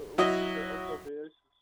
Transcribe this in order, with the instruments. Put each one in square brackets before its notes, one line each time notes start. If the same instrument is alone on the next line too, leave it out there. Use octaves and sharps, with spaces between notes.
[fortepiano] F#3 E4 F#4 D#5